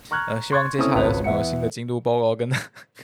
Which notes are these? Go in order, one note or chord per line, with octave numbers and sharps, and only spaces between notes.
A#5 C#6 F6 F#6 G#6
C6 C#6 F#6 G#6 A6
C4 C#4 E4 A4 D#6
G#1 C#2 B4 C#5 F7
E2 E5 F#5 C#7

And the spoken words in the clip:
呃，希望接下来有什么新的进度报告跟